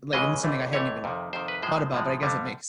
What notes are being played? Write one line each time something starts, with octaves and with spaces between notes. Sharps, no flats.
C#2 C#3 E3 G#3 D#5
C#2 C3 E3 A3
C#2 C3 E3 A3 C#5
F2 C3 D#3
F2 C3 D#3 C5
B4
A2 F3 G#3 C5
A2 F3 G#3
F2 D3 G3